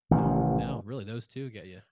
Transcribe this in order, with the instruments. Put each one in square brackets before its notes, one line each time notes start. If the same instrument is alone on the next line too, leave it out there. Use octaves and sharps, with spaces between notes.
[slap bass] A1 C3 D#3 E3